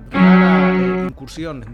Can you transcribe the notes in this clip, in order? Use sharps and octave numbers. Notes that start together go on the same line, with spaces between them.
F#3 C#4